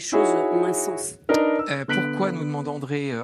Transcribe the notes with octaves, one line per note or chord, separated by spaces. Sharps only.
D#4 E4 F#4 G#4 C#5
D4 D#4 A#4 B4
E6
D3 B3 F#6 B6 D7 F#7